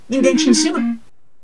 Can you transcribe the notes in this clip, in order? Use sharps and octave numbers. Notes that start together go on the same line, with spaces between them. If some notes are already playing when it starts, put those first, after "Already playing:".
F4
D#4
F4
D#4
A#3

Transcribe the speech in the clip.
Ninguém te ensina.